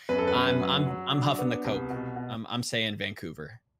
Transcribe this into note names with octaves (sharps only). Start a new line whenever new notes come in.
F#2 B4
A4
B4
F#2
B4
F#3
F#3
D4
B3
C2
B2
B2